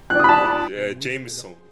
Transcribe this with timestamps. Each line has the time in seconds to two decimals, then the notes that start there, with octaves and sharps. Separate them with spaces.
0.10 F#6
0.15 D5
0.19 D#6
0.24 B5
0.29 A5